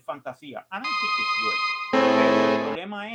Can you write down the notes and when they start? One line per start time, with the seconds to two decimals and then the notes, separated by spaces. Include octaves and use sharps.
0.84 C6 D#6
1.93 A2 A3 C4 G#4